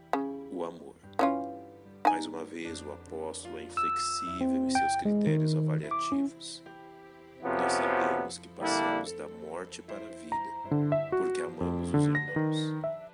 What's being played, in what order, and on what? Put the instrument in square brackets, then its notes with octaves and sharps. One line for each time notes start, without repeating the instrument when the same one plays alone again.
[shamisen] C#3
E3 C#4 F4
D#4 G#5
[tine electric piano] E6
C4
G5
G#3
D#3
D6
C#4
[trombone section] C3 F3 B3 C#4 F#4
D3 G3 A#3 D4 E4
[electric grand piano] A#5
D3
E5
F#4
F2
D3
A#6
D#3
E5